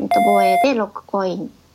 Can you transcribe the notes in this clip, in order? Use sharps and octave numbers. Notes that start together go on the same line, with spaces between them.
F5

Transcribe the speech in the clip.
えっと防衛で6コイン。